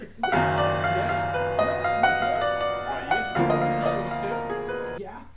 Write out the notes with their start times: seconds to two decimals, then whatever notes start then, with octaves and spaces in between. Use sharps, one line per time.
0.23 F#5
0.32 F#1 F#2 D#3 F#3 F5
0.58 D5
0.84 F5
1.09 F5
1.34 B4
1.59 D#5
1.84 F5
2.03 F#5
2.22 F5
2.41 D5
2.61 D5
3.11 F#5
3.35 D2 D3 F3 A#3 F5
3.50 D#5
3.62 F5
3.82 D5
3.86 D#5
4.11 F5
4.31 A#4
4.50 G#4
4.68 B4